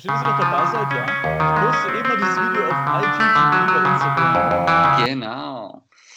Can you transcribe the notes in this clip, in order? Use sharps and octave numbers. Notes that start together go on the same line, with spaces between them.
C#3
C#3
F3
C#3
C#3
C#4
C#4
D#2
D#3
G#3
C#4
C4
C4
F#3
F#3
C4
C#3
D3
D4
A3
D3
F#3
F#3
C#3
C#3
E3
F2
F2
E3
C#3